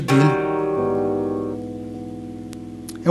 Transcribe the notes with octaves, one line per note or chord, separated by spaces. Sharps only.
D#3 F#3 G3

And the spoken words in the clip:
dele. É